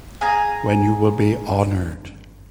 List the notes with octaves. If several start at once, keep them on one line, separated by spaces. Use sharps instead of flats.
G#4 F5 G#5 A#5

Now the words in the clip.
when you will be honoured